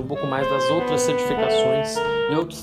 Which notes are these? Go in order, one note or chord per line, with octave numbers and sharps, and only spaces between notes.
C#5
C5
B3
A3
A#4